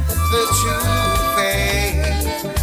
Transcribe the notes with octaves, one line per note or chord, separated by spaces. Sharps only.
D6
D6